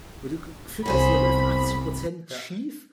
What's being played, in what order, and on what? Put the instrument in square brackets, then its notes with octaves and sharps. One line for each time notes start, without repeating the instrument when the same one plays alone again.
[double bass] C2 [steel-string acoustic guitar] B2 G#4 C5 [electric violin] B5